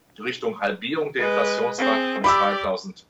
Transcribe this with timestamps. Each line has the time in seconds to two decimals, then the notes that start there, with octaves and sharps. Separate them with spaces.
1.19 G#3 B4
1.78 C4 G#4
2.24 G4 D5 B5 D6 E6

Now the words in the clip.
Richtung Halbierung der Inflationsrate von